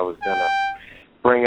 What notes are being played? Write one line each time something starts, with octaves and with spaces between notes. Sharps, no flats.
G5